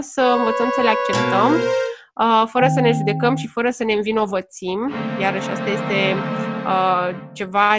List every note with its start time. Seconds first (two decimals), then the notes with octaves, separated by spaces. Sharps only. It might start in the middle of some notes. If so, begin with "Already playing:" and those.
0.21 B4 C#5
1.13 B2 A#3 A#4 C5
2.57 D#3 C4 G5
4.88 D3 D#3 F#3 A3 A#3 C4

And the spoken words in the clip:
să învățăm să le acceptăm, uh, fără să ne judecăm și fără să ne învinovățim. Iarăși asta este uh, ceva